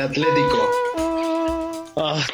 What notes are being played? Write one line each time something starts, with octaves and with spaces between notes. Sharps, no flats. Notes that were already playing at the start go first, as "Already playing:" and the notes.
B4
E4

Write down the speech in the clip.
Atlético? Ah,